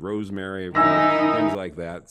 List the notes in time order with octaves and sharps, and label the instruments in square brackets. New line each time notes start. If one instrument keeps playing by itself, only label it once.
[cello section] D#3 D#4 E4 [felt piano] G#5 E6 A#6